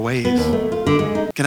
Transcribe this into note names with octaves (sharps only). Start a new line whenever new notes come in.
B3
D#2
A3
F4
D3
G#3
D#4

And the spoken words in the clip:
ways. Can